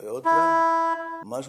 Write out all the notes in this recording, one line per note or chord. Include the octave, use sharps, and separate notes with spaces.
E4